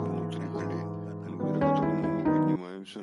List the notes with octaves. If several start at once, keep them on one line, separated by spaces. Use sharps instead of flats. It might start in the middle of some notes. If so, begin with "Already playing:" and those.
Already playing: G#2 E3 G#3 A#3
G#2 E3 G#3
D#3 G3 B3
C#4
E4
E4
D#3 G3 B3 D#4